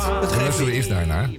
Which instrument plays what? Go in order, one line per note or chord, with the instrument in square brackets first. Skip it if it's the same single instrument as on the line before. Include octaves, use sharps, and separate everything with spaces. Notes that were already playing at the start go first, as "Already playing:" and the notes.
[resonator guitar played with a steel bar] F2 B2 [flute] G4 [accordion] A4 A#4 [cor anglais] D5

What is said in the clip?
Dat geeft luisteren we eerst daarna.